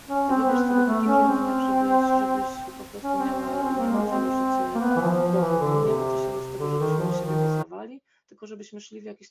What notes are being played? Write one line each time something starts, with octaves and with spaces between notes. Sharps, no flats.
C#4
C4
B3
B3
A3
C#4
C4
C#4
C4
C4
C#4
C4
A#3
G#3
C4
A#3
B3
E3
F3
F3
E3
D3
C3
D3
D#3
F3
D#3